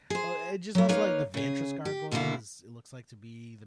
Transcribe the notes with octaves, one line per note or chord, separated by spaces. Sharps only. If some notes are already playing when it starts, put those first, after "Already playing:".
G#4 C5
F#3 E4
A#3 D#4 B4 C#5 F5
C#3 G#4
G4
D#2 B2 D3 A#3 E4 F5